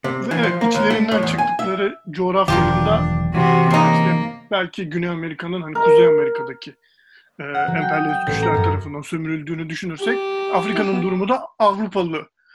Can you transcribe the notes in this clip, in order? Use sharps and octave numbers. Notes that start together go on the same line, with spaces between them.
C3
E3
F3
A#3
D#2
A3
A2
E2
G#5
E5
E1 D#3 F#3 A#3 D4 F4 G4
C3 E3 F#4
C#3 A#3 D#4
A#4
F#5
F#3
G5
D#6
G5
A1
A#5
F#2
G4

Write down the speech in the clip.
Ve evet içlerinden çıktıkları coğrafyanın da yani işte belki Güney Amerika'nın hani Kuzey Amerika'daki e, emperyalist güçler tarafından sömürüldüğünü düşünürsek Afrika'nın durumu da Avrupalı